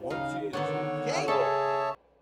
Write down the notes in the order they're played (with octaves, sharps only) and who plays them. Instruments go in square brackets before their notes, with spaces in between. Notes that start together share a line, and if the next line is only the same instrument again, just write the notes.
[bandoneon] C#3 F5 [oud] D#4
[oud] D3 D#3 B3 [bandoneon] C#5
[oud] C#3 A4 [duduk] G#4 [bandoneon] C#5 E5 A5